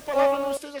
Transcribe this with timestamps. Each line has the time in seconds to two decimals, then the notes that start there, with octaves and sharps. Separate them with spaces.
0.15 C#4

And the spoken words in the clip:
palavra não esteja